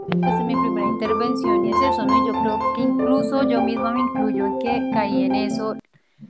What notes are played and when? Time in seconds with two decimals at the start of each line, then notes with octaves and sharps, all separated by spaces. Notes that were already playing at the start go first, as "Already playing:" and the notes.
Already playing: G4
0.08 F3
0.23 G5
0.27 A4 A5
0.47 C4
0.54 C6
0.66 F4
0.79 C6
0.86 A3
1.05 A4 D6
1.25 C4
1.44 F4 C6
1.63 A3
1.72 C6
1.82 C5 A5
2.02 C4
2.09 C6
2.21 A4
2.34 A5
2.41 A3
2.48 A5
2.60 C5 C6
2.79 C4
2.99 A4 D5
3.18 A3
3.37 C4 D5
3.56 G4 G5
3.76 C5 D6
3.96 C4 C6
4.15 C4 G5
4.34 G4
4.40 A5
4.53 C5
4.66 G5
4.72 C4
4.92 A3 A5
5.12 C4
5.30 G4 G5
5.51 A3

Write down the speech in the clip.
pues en mi primera intervención y es eso, ¿no? Y yo creo que incluso yo misma me incluyo en que caí en eso